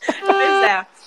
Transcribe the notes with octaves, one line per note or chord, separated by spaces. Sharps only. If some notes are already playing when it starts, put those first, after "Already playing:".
G4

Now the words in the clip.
pois é.